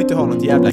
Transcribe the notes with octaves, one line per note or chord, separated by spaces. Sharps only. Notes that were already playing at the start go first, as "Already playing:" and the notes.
Already playing: C4 D4
A#2 F3
A#2 F3 B3 C#4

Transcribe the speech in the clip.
inte ha något jävla